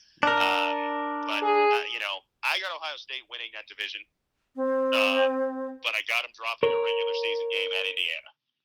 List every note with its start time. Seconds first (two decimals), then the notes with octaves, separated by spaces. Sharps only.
0.23 D4 A#4
1.42 G#4
4.55 C4
6.63 A#4 C#5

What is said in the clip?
Mm-hmm. Um, but uh, you know, I got Ohio State winning that division, um, but I got them dropping a regular season game at Indiana.